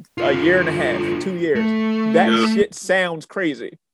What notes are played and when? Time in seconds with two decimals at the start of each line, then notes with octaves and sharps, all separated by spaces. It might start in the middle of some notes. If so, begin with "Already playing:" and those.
0.18 D3 F4
1.55 A3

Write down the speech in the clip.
a year and a half, two years. That yeah. shit sounds crazy.